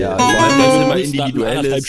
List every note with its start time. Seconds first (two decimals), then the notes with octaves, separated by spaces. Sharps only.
0.19 B3
0.29 G#4
0.39 E4
0.49 C#4
0.59 C4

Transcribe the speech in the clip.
Ja, Vor allem, weil es David immer ein individuell anderthalb ist.